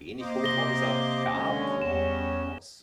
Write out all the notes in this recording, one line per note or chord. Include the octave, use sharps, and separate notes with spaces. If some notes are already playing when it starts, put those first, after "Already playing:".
A#3 C5 D#5 D6
C3 A#6 G7
D#2 D3 G#3 C#4
E2 G3 E7